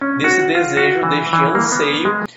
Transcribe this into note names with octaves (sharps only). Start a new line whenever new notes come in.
C#4
F#4
F4
F#4
E3
E3
A#3
B3
G#3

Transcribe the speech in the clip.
desse desejo, deste anseio